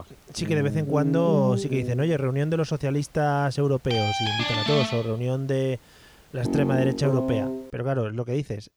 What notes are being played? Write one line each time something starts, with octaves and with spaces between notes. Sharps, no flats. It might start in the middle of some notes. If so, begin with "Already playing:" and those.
G#2
C#3
G3
B2
G5
G#5
D4
A5
A3
F#1
C3